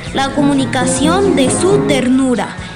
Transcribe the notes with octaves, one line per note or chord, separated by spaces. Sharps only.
G#2
D#3 A#3
A#2
F3 C4 F4
F2
C3 F#3 C#4 F4
G#2
D#3 G#3 C#4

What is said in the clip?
la comunicación de su ternura